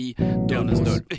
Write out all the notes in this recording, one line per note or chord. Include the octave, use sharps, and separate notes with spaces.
A1 B2 F#3
G1 A#2 E3